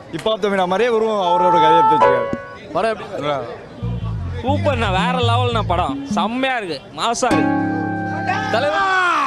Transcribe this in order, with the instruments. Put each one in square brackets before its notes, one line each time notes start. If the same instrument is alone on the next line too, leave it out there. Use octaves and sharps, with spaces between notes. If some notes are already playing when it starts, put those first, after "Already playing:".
[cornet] A4
[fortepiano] B4 C#5 B5
[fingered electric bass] A#1
A1
F1
G2
F1
B1
F3
G#2
A1
D1
C#4
G#3
[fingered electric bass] G#2 F3 [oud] C#4 [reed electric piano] D#4 [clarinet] G5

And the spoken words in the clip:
இப்போ தமிழா மாதிரியே இவரும் அவரோட கதையை எடுத்து வச்சிருக்காரு. படம் சூப்பர்ண்ணா வேற லெவல்ண்ணா படம். செம்மையா இருக்கு மாசா இருக்கு.